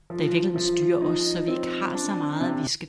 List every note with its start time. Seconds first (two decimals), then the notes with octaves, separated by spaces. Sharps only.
0.10 F3
0.56 F3
1.02 D#4
1.48 C4
1.95 D4
2.41 C3